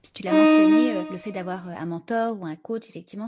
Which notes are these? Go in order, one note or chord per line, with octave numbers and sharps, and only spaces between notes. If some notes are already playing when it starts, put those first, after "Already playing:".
D#4